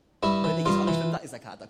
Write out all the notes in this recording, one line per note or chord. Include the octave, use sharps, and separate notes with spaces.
G2 E4
E3
G2 F4
E3